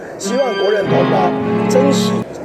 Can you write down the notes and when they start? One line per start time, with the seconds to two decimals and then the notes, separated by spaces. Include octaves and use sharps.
0.23 G3 G6
0.84 C3 D#3 F3 G#3 A#3 C#4
1.37 A#2 D3 F#3 A3 G#4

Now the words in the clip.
希望国人同胞珍惜。